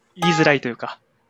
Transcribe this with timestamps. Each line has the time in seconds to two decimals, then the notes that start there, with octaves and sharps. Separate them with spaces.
0.22 G#4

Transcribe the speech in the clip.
言いづらいというか、